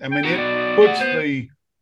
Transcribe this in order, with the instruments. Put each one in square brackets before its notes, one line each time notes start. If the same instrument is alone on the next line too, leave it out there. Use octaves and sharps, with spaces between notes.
[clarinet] G5
[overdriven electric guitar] B2 F#3 [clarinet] D#4
[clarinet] D5
[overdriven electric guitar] A3 F#5
[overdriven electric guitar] B3 [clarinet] C5